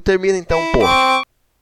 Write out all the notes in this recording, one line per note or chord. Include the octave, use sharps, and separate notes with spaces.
E4
C4 C#6 D6